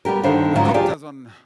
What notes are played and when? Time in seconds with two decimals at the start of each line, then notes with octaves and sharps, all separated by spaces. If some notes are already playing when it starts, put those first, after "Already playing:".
0.05 G3 B3 G4 A#4
0.23 G2 D3 D#3 C5
0.56 G#2 C#3 F3 F#3
0.74 F4 G4 G#4 D5